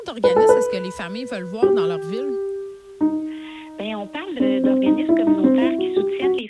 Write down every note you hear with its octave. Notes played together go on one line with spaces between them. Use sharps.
B4
A4
B4
G4
D#4
C4
C4
D#4
E4
D#4
C4
E4
F#4
G4
F#4